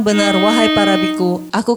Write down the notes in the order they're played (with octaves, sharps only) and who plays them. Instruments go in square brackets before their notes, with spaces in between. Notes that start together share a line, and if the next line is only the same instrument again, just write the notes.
[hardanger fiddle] D#4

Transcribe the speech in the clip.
benar, wahai para biku, aku